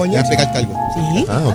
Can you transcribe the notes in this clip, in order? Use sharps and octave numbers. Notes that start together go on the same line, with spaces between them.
G#5
B2 A3 F5
G#5
A5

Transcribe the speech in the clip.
Déjame explicarte algo. Sí, Ah, ok.